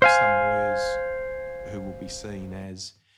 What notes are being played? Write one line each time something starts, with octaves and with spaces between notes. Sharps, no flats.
C5 F5 G#5